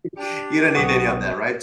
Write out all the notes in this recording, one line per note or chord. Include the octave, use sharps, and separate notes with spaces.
D4 G4
B1 B3 F#5 C#6 D#6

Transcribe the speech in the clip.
You don't need any of that right?